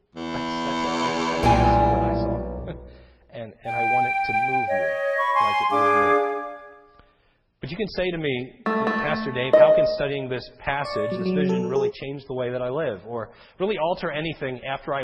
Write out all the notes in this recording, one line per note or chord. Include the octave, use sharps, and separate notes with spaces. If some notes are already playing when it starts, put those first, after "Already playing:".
E2
B1 A#2 E3 G3 G5 G#5
G5
C#5 D#5
B5 C#6
G#5 C6
D4 G#4 F5 D6
A3
A3
D#5
C#6
D5
F#3
F#3
A4
G#4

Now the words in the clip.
That's, that's it. I just want you to see what I saw. and, and I want it to move you like it moved me. But you can say to me, you know, Pastor Dave, how can studying this passage, this vision, really change the way that I live or really alter anything after I